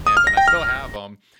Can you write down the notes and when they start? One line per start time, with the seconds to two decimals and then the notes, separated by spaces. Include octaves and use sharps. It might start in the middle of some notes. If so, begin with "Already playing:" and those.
0.07 D#6
0.17 F6
0.27 A#6
0.37 G5
0.48 F6